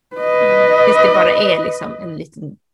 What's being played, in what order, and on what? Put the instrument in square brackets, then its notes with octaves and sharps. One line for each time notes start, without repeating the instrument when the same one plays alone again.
[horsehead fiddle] B4 D#5